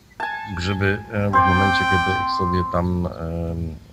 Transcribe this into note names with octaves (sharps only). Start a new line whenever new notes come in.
G#5 A5
C4 C5 D5 G5